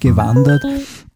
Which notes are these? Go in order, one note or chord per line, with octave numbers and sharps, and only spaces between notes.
F2
G#5
B4
G6
C#4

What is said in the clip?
gewandert.